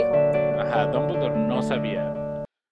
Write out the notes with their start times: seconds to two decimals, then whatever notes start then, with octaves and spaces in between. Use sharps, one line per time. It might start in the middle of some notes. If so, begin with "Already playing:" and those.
Already playing: A#2 F#3 D5
0.13 D3 E5
0.34 F#3 D5
0.54 F#3
0.74 D3
0.94 D3
1.14 D3
1.35 A3
1.54 A3
1.74 D3 D#5
1.96 D3
2.15 D3